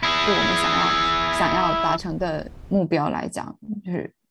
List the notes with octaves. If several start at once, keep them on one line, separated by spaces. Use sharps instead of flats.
E4 G#4